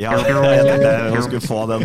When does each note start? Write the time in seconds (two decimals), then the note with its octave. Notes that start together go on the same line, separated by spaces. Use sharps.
0.11 B2 C#5
0.23 C#5
0.28 C#3
0.34 D5
0.39 C#5
1.14 B2